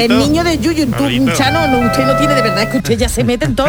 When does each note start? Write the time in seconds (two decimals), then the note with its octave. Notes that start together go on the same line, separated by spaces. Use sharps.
0.11 A1 D2
0.79 B2
1.40 D#2 A2 E3 G5
1.81 C#3 F3 G3 E5